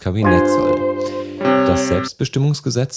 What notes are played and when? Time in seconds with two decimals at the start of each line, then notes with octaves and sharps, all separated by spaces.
0.23 G2 F4 C5 G#5
1.41 C3 G3 C#5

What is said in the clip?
Kabinett soll. Das Selbstbestimmungsgesetz